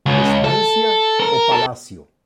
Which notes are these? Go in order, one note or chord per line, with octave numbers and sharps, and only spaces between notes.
C#2
A4
A#4
A4